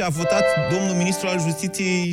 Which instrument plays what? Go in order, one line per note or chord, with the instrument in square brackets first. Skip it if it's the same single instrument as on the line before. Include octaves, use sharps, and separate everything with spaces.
[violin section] D4 G4 C5 E5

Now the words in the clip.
a votat domnul ministru al justiției